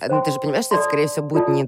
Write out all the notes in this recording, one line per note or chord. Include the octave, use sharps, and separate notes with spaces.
C5 G5 C6
A4 D5 A5 C6
F4 A4 D5 A5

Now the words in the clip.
Если- Ну, ты же понимаешь, что это, скорее всего, будет не